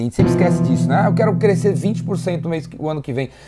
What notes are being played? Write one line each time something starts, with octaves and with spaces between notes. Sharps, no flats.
B2 E3 F3